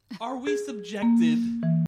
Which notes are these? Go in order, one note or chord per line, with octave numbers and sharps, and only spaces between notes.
G#4
A#3
E3